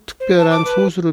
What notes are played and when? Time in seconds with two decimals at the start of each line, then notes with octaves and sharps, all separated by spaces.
0.20 C5
0.39 A5
0.51 D6
0.65 B4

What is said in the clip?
특별한 소수를